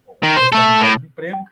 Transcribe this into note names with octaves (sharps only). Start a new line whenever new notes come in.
D#3
C5
A3 A4
A2